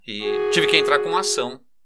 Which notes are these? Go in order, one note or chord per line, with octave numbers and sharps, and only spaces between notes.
F#4 G#4